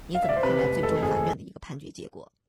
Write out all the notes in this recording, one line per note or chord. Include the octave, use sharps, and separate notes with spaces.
F5
E5
D5
C5
C3 B4
F1
G#3 A4
G#1 G#4